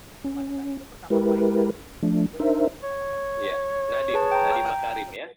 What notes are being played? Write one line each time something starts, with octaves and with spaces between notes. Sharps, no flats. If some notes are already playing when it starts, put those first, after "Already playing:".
C#4
G#3 E4 G4 A#4 B4
F3 A3 D4
D4 D#4 A#4 C5 E5
C#5
G#4 B4 A5
G5 A#5